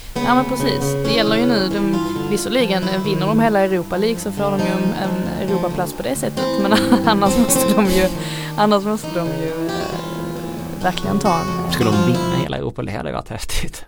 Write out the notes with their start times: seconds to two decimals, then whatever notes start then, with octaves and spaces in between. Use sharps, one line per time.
0.16 C#3 B3
0.38 D2
0.60 C#3
0.82 C#3
1.04 E3 C#4
1.27 C#3
1.49 E2
1.71 E3
1.93 G2 F4
2.16 D3
2.38 D3
2.60 F3
2.82 D#3 E4
3.04 D#3
3.26 G2
3.48 G2
3.70 G2
3.93 F3
4.15 G2
4.37 D3
4.59 F3 D#4
4.81 D2
5.04 F3
5.26 D2
5.48 F3
5.71 D2
5.92 D2
6.15 D2
6.37 E3 C4
6.60 E3
6.82 G2
7.04 E3
7.25 F3 C4
7.48 A2 C#4
7.56 C4
7.70 A2
7.85 C#4
7.92 F3
8.15 D#3 D4
8.37 D#2
8.59 D#2
8.81 D#3
9.03 E3 D#4
9.26 C#3
9.48 E3
9.69 E3 G4
9.80 F#4
9.92 E3 F4
10.15 E2
10.37 E3
10.59 E2
10.81 F2 F#4
11.03 C#3
11.25 C#3 F#4
11.48 F2
11.69 F2 F4
11.81 F#4
11.92 F3 F4
12.14 F2 E4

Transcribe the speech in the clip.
Ja men precis, det gäller ju nu, de, visserligen eh, vinner de hela Europa League så får de ju en, Europaplats på det sättet men annars måste de ju, annars måste de ju eh, verkligen ta en, en Skulle de eh, vinna hela Europa det hade varit häftigt.